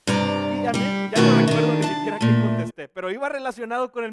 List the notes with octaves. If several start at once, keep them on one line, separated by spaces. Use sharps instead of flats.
G2 C3 D5 A#5
G3 G4
F2 B2 D#3 A3 C#4 F#4
D#3 D4
D4 A5
A#2 A3